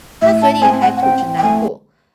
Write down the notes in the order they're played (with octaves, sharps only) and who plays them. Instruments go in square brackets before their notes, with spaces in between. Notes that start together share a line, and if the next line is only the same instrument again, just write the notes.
[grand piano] A2 [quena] E5
[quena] A5
[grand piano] C4 [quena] G#5
[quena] F#5
F#5
[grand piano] C4 [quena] G5
[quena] G5
[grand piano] A3 [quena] G#5